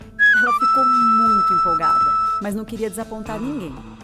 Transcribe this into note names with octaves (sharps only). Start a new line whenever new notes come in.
G#6
F#6
D6
E6
E6